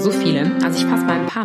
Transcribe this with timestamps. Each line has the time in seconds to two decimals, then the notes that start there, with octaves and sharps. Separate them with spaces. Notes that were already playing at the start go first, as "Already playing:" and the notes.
Already playing: G3
0.13 C4
0.44 F3 C4
0.76 C4
1.08 B2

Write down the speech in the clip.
so viele. Also ich fasse mal ein paar